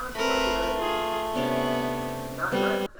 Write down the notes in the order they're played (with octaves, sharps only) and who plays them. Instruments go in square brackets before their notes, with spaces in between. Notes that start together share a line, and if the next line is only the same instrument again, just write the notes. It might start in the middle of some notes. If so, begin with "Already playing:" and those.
[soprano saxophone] A3 [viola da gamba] C4 A#4 B4 [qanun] B5
[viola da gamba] F4 G#4
[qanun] C3 C#4 D4 [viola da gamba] B3
[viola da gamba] G3 [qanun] B3 C4 A4